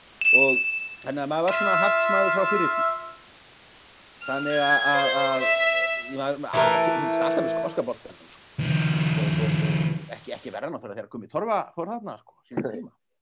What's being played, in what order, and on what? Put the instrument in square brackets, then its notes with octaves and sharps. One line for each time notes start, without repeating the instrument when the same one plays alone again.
[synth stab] E7
[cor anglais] F4 [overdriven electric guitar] E5
[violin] F6
G#6
C5
E5
[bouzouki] E3 A3 A#4
[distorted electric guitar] D#3 F3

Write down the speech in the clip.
Og þannig að maður var svona hartsmaður frá fyrirtíð þannig að, að, að ég fylgst alltaf með skoskaboltanum sko. og, og, og ekki, ekki verða náttúrulega þegar Gumi Torfa fór þarna sko,